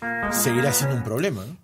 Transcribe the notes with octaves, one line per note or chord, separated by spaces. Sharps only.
A#2 A#3
G#3
A#3
A#2 G#3
A#3
A#3
A#2 B3
C#4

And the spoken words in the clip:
seguirá siendo un problema, ¿no?